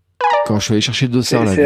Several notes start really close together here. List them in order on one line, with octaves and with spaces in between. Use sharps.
B4 G#5 B5 A#5 D5